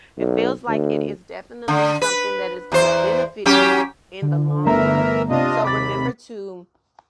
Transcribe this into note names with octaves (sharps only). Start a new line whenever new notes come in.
B1
D2
D3
B4
E2 C5
F#3 C#4 G4
D3
G1 E3 A3 A#4 E5 A#5
C3 D4 F4 D#5
D#2 B5 D6 A6